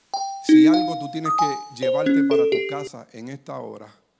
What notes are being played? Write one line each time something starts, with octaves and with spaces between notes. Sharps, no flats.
G5
D#4
F5
D#6
G#5
C5
C#4
A4
G4